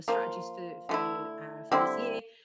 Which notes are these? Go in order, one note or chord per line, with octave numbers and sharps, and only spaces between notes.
F3 A#3 F4
D3 A3 E4
D3 G3 C4 E4